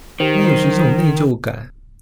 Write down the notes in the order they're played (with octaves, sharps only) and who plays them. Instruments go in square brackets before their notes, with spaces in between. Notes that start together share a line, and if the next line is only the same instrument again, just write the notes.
[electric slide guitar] D#3 [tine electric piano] G4 C5
[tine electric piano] F#3 C5 C7